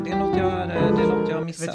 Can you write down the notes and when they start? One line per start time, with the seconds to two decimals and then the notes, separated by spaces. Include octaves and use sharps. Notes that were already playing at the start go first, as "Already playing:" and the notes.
Already playing: E3 G3
0.12 G4
0.33 F#2 F#4
0.75 D3 F3 G#3 B4
0.98 A#4